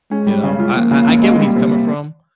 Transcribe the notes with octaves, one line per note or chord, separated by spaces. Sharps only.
G#3 C#4
G3
C#3
F4
F3 A#3
C#3
C#2
G#3
G3 A#3
C3